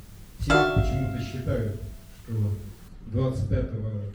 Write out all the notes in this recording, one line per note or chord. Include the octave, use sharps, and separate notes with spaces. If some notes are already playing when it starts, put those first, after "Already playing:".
D4 F#4 E5 F5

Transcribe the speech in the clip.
все почему-то считают, что 25